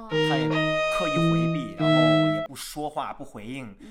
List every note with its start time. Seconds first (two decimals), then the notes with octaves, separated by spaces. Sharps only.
0.12 D#3 A#4
0.53 D#5
1.16 E3
1.80 D#3 E5